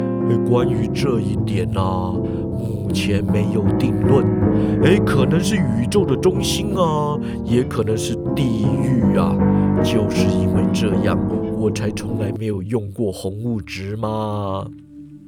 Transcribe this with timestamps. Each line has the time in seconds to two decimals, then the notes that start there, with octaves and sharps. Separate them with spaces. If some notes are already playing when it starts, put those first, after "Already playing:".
Already playing: A#2 G3 C4 F4
0.21 A#2 G3 C4 F4
0.60 C#2 C3 D#3 F#3
0.98 C#2 C3 D#3 F#3
1.36 A1 A2 E3
1.75 A1 A2 E3
2.13 G1 F2 C3 E3 A3
2.50 G1 F2 C3 E3 A3
2.89 F#1 F#2 D#3 G3
3.28 F#1 F#2 D#3 G3
3.66 A1 G#2 D#3 F#3
4.03 A1 G#2 D#3 F#3
4.42 A1 G#2 D#3 F#3 A3
4.80 A1 G#2 D#3 F#3 A3
5.18 F#2 D3 G3
5.56 F#2 D3 G3
5.94 D2 C#3 E3 A3
6.34 D2 C#3 E3 A3
6.71 A#2 G3 A#3
7.10 A#2 G3 A#3
7.48 F2 D3 F3
7.86 F2 D3 F3
8.25 C#2 C#3 E3 G3 C4
8.63 C#2 C#3 E3 G3 C4
9.02 G1 G2 D3 G3 B3
9.39 G1 G2 D3 G3 B3
9.77 F#2 D#3 F#3 A#3 D#4
10.16 F#2 D#3 F#3 A#3 D#4
10.53 G#1 F#2 D#3 G3 A#3
10.92 G#1 F#2 D#3 G3 A#3
11.30 G#2 E3 A3
11.68 G#2 E3 A3
12.07 A#2 F3 A#3 C#4 E4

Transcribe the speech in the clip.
哎，关于这一点呢，目前没有定论。哎，可能是宇宙的中心啊，也可能是地狱啊。就是因为这样，我才从来没有用过红物质嘛。